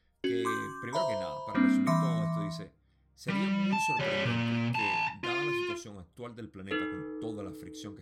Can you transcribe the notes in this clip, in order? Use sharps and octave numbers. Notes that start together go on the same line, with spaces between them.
C#4 F#4
C6 D6 G6
C5 E5 A#5 B5
G3 A#3 C4 D4
E3 E5 C6 D6 A#6 C#7
G3
A5
G3 C#5
A#2
A5 A#5
F4
D#4 A4 B4